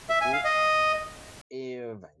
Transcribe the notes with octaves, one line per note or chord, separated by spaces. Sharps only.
E5
G#5
F5
D#5